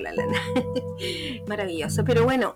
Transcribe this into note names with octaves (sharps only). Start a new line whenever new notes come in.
G2 E3 G#3 B4
G2 D#3 G#3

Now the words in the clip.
la lana. Maravilloso. Pero bueno,